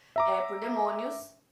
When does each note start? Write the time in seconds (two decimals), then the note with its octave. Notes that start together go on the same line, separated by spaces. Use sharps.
0.16 E5 A#5 D6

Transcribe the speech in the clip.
é, por demônios